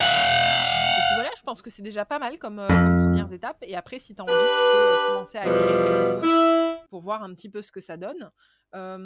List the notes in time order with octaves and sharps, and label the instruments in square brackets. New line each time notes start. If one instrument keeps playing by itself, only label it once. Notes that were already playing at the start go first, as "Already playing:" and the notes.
[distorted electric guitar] F5 F#5
[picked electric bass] F2
[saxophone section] D4 G4 B4
E2 B2 F3 G3 B3
E4